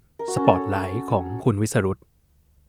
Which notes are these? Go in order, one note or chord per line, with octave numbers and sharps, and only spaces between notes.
A#4
F#4
C#4
A4
C#5